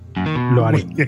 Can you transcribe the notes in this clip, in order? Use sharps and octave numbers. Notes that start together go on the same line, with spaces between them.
F#2
D#3
B2